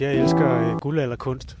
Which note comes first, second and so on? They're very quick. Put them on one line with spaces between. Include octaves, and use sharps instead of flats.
E4 B3 G4 C#4 E3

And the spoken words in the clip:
Jeg elsker øh, guldalderkunst.